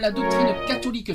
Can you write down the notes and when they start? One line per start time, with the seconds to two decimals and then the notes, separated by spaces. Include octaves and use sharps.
0.13 F#3 A3 C#4 A#4 C#5
0.46 A#2 D#5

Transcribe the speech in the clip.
la doctrine catholique